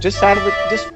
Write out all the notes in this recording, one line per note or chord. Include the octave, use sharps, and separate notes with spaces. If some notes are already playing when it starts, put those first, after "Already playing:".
D5 E5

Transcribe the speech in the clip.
just out of the just